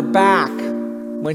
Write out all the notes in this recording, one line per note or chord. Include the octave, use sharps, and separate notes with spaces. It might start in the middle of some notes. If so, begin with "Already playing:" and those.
Already playing: A#3 D4 F4
G4
A4
D5